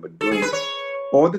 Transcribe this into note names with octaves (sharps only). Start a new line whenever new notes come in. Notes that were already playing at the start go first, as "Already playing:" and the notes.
A4
G#4
B4
C#5